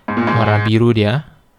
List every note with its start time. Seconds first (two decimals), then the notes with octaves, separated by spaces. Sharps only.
0.08 G#2
0.17 A#2
0.27 G#2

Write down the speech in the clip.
warna biru dia.